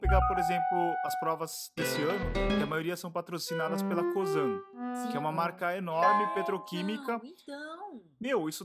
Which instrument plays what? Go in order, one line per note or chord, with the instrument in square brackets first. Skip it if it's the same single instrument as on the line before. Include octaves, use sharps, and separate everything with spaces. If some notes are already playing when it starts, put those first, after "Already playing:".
[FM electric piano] B1 B2 F6 [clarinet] F#5
[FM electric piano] D#6
G5
[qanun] C3 A3 B4
B5
[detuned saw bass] B3
E1
[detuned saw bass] D#1 [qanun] G3 C4
[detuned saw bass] G#3 [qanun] G#5
[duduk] B4
G3
F4
G4
B3
F#3
[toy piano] C#5 D#5 F#5 G#5 C6